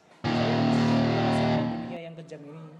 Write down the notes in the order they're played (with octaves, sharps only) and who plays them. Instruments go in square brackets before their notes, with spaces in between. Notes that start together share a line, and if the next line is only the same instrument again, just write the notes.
[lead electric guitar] A#2 D#3